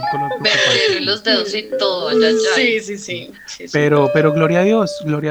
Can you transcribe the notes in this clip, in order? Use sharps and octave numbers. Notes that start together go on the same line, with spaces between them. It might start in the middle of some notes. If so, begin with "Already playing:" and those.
G#5 A6
C5
A4
D5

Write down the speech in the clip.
un color preocupante. los dedos y todo. Ya, ya. Sí, sí, sí, sí. Pero, pero gloria a Dios, gloria